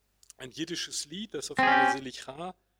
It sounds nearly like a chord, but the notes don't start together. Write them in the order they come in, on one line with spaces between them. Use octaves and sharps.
C4 G#4 C#4 G4